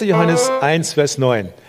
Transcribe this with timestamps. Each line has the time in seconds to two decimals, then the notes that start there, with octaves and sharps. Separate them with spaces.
0.13 A3
0.28 B3
0.43 C4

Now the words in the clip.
Johannes 1, Vers 9.